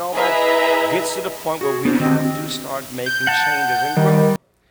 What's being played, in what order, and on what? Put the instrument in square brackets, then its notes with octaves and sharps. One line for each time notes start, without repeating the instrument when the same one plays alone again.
[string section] E4 G#4 B4 D#5 E5 A#5
[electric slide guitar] F#4 [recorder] G#4
[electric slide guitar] B3 C4 E4 [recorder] D4
[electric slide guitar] D#3 F#4 G4 [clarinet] C4 [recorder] D#5
[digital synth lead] G6
[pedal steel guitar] F#5 A5
[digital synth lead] D#3 [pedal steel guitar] G3